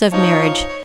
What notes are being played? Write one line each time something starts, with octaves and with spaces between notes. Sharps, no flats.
F3 D#4 C#5 A5